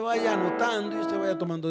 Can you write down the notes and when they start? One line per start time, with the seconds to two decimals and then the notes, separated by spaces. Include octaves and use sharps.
0.13 E2 A2 E3 G3 B3
0.83 C#2 E4